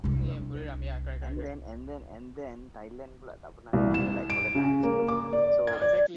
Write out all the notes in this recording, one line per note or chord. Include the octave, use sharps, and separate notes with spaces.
C2 D4
C2
E7
D7
C#3
A#3
D6
D5
G#6
D5